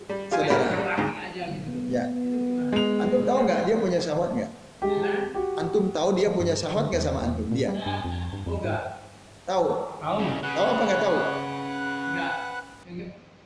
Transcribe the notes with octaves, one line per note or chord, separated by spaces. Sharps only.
G3
F4 G4 F5 G#5
A#1 G#2 G4 A#4 F#5 B5
G3
D2 G#2
B3
G#3 F7
G#3 G4
F#4 G4
F3
G2
D3
E2
E2
A#2
G3
G2
F2
G2
F2
G#2
C2 C#3
C#3 B4 F#5 F#6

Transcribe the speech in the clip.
Saudara. aja gitu loh. Ya. Itu gimana? Antum tahu nggak dia punya syahwat nggak? Gimana? Antum tahu dia punya syahwat nggak sama antum? Dia Oh enggak. tahu. Tahu. Tahu apa nggak tahu? Enggak. Enggak.